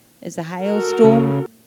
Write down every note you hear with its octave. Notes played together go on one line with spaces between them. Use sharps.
F#4 A4 A#4
C#3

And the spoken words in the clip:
is a hailstorm.